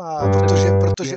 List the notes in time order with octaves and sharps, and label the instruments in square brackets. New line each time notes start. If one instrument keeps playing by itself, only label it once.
[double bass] G2